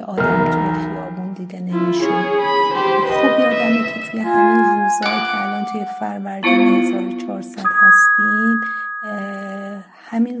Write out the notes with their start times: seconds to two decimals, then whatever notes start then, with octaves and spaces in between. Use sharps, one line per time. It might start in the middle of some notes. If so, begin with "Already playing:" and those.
0.18 B1 E2 D#4 A#4 F6
1.71 E4 F4
2.01 G#4 C#5
2.42 B5
2.75 G4 C5
3.06 B4 D#5
3.53 E5
4.25 F4 G#5
5.02 F#5 D6
6.43 B3 E4 F4 C5 F5
7.64 D#6 G#6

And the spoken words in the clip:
آدم توی خیابون دیده نمی‌شد. خوب یادمه که توی همین روزا که الان توی فروردین 1400 هستیم همین